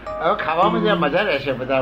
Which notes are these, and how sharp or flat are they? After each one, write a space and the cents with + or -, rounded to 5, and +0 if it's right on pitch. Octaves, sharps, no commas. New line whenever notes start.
D#5 +0 G#5 -25 D6 +0
F3 +0 E4 +45 C#6 -10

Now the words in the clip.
હવે ખાવામાં જરા મજા રહેશે બધા.